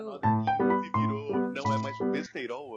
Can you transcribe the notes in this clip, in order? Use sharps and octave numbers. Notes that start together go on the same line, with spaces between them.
A2 A5
G5
G3 B3
B5
A2 C6
G3 B3
A2 B5
G3 B3